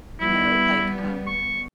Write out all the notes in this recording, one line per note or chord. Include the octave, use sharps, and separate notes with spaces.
G3 B3 E4
C#6